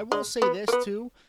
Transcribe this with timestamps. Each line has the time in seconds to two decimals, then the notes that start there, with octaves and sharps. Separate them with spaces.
0.12 G#3
0.42 B3
0.68 A#3
0.72 B3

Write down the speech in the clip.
I will say this too: